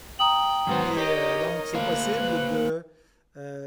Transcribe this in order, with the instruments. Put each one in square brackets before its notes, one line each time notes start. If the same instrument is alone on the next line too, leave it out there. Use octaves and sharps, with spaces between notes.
[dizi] G5 [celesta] A#5 D#6 F#7
[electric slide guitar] E2 G#2 C5 [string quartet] F#3 B3
[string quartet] D#4 C#5 D#5 [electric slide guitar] G4 [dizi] A#4
[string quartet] D2 F#6 [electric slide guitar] A#3 C5 F5
[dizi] B4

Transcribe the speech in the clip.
Mais donc, c'est possible de